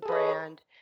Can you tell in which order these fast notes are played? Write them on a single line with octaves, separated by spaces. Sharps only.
A4 G#4 B4 D#5 C#5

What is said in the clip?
brand